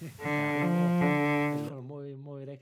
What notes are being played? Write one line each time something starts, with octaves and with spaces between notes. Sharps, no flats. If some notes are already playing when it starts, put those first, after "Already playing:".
D3
F3
D3